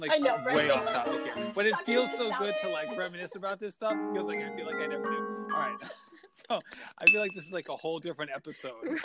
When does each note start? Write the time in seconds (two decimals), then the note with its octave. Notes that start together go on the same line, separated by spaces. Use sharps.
0.22 E5 F5 D#6
0.54 A1 E2 C3 E6 G#6
0.74 E2 A4 D#5 E7
1.04 C#4 D#4 A#4 D5
1.35 A#2 G#3 F7
1.86 C#4 F5
2.44 D#5
3.90 G3 G#3 D#4 F#4
4.34 A#2 C#3 F#5 C7
4.72 G#3 C4 A#4 F6 B6
5.04 A3 C#6 G6
5.49 C#6 D6 G#6
7.07 E7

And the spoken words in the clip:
like know, right? way off topic here, but it feels so good to like reminisce about this stuff because like I feel like I never do. All right, so I feel like this is like a whole different episode